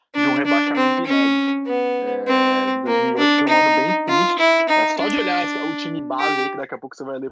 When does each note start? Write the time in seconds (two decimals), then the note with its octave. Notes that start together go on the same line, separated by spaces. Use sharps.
0.15 D4
0.46 D4
0.77 C4
1.07 C#4
1.67 B3
2.27 C4
2.87 A#3
3.18 D4
3.48 D#4
4.09 F4
4.39 E4
4.69 D#4
4.99 D4
6.20 G4